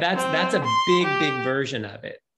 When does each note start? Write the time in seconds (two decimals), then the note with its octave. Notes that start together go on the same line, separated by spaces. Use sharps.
0.14 C4
0.64 C6
1.03 G4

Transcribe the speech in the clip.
That's that's a big big version of it